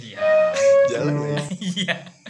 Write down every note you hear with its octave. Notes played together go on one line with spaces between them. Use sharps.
D#5
C#5
D3